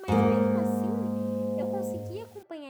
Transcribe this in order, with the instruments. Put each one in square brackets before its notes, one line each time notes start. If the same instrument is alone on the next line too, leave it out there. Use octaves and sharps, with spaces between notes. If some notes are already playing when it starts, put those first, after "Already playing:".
[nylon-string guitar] G#2 A#3